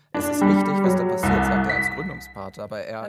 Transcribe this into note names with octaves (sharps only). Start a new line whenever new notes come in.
D4
G3
F#3
C2
B6